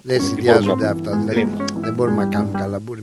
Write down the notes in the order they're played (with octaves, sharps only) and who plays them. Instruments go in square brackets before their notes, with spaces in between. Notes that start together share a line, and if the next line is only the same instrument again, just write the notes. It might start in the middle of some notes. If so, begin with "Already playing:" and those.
[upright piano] G1 [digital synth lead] C#4
[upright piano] G1
[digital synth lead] C4
[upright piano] E3
[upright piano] G1 [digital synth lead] G#3
[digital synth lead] A#3
[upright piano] G#3
[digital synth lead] C#4
[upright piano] E3
[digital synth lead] E4
[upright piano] G2 [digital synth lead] G#3
[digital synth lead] G3
G#3
[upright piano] G2
[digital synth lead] G3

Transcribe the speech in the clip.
πούμε. Δεν τι συνδυάζονται μπορούμε να αυτά. Δηλαδή Κρίμα. δεν μπορούμε να κάνουμε καλαμπούρι